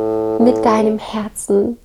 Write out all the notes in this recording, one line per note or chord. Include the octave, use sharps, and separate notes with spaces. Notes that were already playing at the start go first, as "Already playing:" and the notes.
Already playing: A2
A2
C#3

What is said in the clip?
mit deinem Herzen